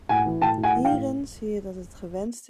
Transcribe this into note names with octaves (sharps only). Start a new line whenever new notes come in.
A2 F#5 G#5
E3
A2 G5 A5
A2
F#5 G#5
E3
F5 G5
A2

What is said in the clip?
Hierin zie je dat het gewenst